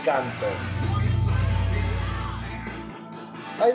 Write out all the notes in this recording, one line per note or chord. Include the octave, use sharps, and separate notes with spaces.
A#1 F#2